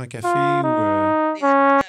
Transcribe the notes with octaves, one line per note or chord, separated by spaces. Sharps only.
F4
D#4
C#4